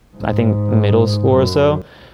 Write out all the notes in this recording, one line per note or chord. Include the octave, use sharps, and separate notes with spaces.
G#2
F#2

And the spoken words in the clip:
I think middle school or so.